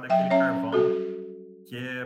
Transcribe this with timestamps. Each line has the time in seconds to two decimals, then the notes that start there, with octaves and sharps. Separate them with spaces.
0.09 F#3 E5 G5
0.30 C#4 C#5 E5
0.53 C#4
0.72 G3 F#4 A4